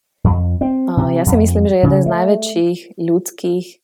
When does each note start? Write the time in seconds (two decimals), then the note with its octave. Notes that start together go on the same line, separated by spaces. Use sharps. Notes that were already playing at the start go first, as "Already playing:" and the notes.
0.24 F2
0.61 C4
0.97 C3
1.26 F2
1.83 C#3
2.06 A3